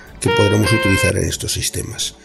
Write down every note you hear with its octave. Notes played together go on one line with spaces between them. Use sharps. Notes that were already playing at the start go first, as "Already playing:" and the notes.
A#4
C5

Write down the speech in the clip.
que podremos utilizar en estos sistemas.